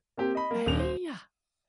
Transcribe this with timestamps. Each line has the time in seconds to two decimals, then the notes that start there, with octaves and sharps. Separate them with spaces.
0.17 A#3 C4 G4
0.35 D#5 B5
0.51 A#3
0.66 D#1 F7
0.79 C5